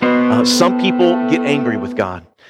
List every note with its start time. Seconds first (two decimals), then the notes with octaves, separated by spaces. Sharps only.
0.02 B2 B3 C5
0.51 A2 A3